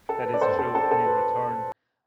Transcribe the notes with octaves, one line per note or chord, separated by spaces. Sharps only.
A4
B4
D5
A4 C5
A4
A4
A4
B4